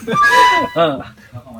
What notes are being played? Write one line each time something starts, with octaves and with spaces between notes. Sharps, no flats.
D6
G#6
B5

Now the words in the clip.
嗯。